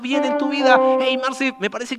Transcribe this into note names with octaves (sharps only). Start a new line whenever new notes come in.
D4
C4